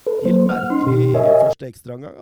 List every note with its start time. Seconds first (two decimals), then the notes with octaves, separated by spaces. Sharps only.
0.07 A4 B4
0.25 F#3 A#3 C5
0.49 F#5 F6
0.70 C#4 D#4 C6
0.87 B2 G4
1.14 A#4 C#5 D#5 E5 G#5